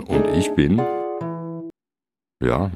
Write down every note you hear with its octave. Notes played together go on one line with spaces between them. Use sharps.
A3 D4 D#4 F#4 G#4 A4
F4 G#4 D5 F#5
E3